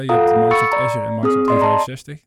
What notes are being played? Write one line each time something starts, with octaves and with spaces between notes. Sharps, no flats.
F4 A4 F5 F#5 A#5 D#6
B5 C#6 E6 A6 C#7
D5 A#5
C4 G#4 D#6
D5 D#5 C6
A5 A#5 C6